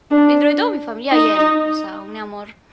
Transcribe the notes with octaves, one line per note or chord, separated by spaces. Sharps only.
D4
D#4